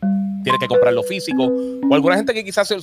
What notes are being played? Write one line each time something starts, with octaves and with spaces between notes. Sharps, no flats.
G3
C6
B4
C4
B4
C#4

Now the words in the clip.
Tienes que comprarlo físico. O alguna gente que quizás